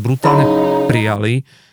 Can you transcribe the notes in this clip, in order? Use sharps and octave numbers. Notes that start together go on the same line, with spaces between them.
C#3 F#3 D#4 E4 B5 C6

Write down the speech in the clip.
brutálne prijali,